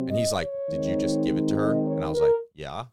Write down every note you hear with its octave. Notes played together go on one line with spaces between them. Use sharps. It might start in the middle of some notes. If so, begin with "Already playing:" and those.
Already playing: C3 F#3 C4
D#5
C#5
D#3 G#3 C4 D#4
D#5
C#5
A#4